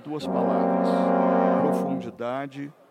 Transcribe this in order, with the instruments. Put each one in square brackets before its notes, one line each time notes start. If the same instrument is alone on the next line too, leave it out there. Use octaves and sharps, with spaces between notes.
[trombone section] F#2 F#3 G3 A#3 C4